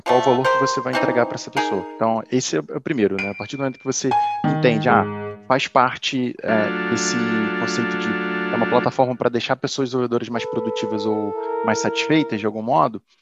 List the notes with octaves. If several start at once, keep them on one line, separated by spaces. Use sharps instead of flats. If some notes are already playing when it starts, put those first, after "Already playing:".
F3 G3 A3
G4 A#4 C5
E3 C4 D#4
D#4 G#4 A#4
D7
G#5
D#3
G#2
F#3 A3 D4 F4
A4 B4
E4 A#4